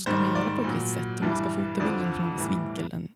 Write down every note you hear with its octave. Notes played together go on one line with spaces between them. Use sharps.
G#2 D#3 G3 C5
D5
A#2 F#3
G2 E3 G3
F2 D3 F3 D5
A2 E3 G3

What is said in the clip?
ska man göra på ett visst sätt och man ska fota bilderna från en viss vinkel.